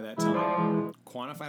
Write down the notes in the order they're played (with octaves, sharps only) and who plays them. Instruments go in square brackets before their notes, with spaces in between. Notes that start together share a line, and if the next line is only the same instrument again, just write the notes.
[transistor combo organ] E3 G#3 [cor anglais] E4
[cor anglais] F3 [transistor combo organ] C5 D5
[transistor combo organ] E3 G#3